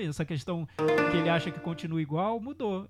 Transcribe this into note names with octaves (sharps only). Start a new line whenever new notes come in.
D#3
F4
D4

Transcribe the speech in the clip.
E essa questão que ele acha que continua igual, mudou.